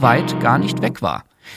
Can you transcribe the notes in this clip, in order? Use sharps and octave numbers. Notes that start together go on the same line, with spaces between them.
C3 F3 G3 D#4 A#4